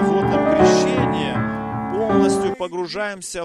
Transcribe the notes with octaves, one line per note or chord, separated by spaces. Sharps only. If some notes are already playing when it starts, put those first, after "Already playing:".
Already playing: D2 G3 G4
D2
D4
D#4
D2 F#3 F#4
D2
A2
A2
A1 G3 G4